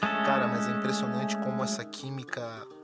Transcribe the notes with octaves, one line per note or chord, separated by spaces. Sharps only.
G#3 A3 C#4 A4